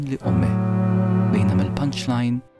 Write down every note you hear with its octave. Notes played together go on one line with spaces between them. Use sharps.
A2 F#3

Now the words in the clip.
لأمه بينما ال punch line